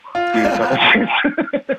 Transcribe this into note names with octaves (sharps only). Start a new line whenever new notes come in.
F4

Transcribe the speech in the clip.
という形で